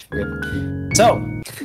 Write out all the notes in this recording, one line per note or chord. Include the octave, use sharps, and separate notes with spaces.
D#2 C#3 G#3 G#6
F6
F6
F#6
F#1 F#2 C#3
A#1 G#2 D#3 A#3 D#4 C#7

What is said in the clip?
Rip. So